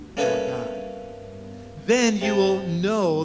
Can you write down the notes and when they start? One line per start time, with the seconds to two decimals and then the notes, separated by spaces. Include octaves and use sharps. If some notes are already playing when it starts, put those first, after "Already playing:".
0.17 A#3 C#4 A4 B4 E5 G#5
2.22 C3 G5 A5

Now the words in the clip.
your God. Then you will know